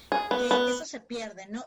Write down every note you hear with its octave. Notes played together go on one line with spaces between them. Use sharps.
G#4
B3
B3